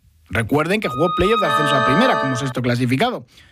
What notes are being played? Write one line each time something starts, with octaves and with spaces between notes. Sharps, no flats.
D#6
A3 D5 G6